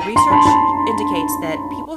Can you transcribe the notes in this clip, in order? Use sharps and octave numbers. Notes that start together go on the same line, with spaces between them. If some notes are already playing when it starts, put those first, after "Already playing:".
Already playing: A#5
A#5 C6
A5 B5
A5 B5